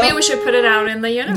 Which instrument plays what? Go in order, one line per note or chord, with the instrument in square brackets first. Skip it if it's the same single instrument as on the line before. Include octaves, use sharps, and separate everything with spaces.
[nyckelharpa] G#4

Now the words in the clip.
Maybe we should put it out in the universe.